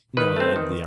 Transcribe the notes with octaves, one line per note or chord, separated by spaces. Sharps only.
D#3 B4
A3 C4
D#3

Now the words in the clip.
no, uh, yeah,